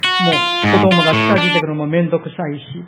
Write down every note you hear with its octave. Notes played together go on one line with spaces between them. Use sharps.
F#4
F4
G#2
F4
A2
D4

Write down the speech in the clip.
もう子供が近づいてくるのもめんどくさいし、